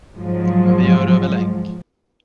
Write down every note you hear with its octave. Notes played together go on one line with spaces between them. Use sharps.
G#2 F3 F#3 G#3